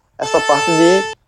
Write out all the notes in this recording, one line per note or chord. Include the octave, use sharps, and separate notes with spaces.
A4 A5